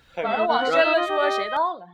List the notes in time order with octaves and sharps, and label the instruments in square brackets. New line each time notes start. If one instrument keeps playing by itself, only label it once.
[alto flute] G#3 [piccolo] E5
[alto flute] A3
[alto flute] A#3 [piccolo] F#5
[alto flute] C4
[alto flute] C#4 [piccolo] E5
[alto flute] D#4
[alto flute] F4 [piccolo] D#5
[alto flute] G4
G4